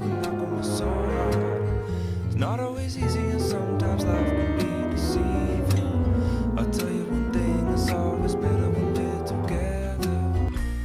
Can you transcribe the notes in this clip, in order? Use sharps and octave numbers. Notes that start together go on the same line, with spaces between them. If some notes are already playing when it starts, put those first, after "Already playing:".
Already playing: G#2 F#4 G4
F4
F4
E4
G#4
G#4
A#4
G#4
A4
A#4
A2
B2 A4
B2
G4
A2
G2
G#2 E4
G2 D4
F2 D#4
F#2 D4
D#4
E2 D#4
E4
F4
F#4
F#2 D4
C#4
G2
C4
F2
B3
A3
A#3
G#3
A3
G#3
A3
A#3
B3
E4
F2 F#4
F#2
G4
G#4
F2 G4
E2 A4
G4
F2 F#4